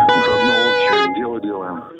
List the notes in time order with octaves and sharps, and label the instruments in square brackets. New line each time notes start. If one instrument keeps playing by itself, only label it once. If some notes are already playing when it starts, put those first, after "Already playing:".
Already playing: [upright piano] G#5
[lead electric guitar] B4
G#4